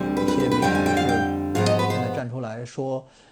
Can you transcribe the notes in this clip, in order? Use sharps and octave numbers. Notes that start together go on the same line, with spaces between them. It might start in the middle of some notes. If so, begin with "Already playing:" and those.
Already playing: D2 D3 G3 C4
B4
B4
B4
B4
F2 D3 G3 G5
G#5
G5
F5
G5
G#2 F3 B3 F5
D#5
B4
C5